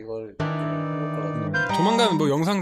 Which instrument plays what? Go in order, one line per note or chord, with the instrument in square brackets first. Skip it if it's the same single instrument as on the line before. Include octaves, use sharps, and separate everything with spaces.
[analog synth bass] D#3 [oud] E3 D4 [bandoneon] D#4 D5
[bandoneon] B4 C5 F5 [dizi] G6
[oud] G3 [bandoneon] D#5 [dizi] A#5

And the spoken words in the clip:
이걸, 예, 해놓을 거라서. 음, 조만간 뭐 영상